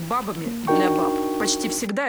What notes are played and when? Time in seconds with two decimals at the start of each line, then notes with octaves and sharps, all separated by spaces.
0.46 A#3
0.67 D4 D#4 F#4 A#4 G5 C#6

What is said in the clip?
бабами для баб. Почти всегда